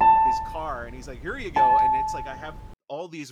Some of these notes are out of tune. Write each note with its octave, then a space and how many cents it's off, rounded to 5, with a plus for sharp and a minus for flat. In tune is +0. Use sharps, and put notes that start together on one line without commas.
A5 +15
A5 -20